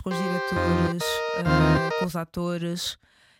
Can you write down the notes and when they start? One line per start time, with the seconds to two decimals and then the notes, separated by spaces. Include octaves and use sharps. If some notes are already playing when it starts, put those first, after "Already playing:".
0.11 G4 C5
0.56 F2 F3 D#4
1.01 A#4 D#5
1.45 D#2 D#3 C4 F4 C5 F5
1.60 A#4 D#5
1.75 G4 C5
1.90 A#4 D#5